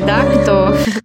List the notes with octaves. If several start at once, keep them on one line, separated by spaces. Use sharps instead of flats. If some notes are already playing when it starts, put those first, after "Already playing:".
Already playing: C#2 C#3 G#3 D4 D5
C#5
D5
C#3 G#3 D4 D5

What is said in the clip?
да, кто,